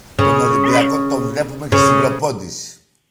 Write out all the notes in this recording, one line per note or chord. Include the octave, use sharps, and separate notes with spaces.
C#3
C#3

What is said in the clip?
Τον Ολυμπιακό τον βλέπουμε και στην προπόντηση.